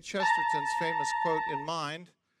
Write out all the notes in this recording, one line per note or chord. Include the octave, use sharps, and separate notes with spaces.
A5 A#5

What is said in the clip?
Chesterton's famous quote in mind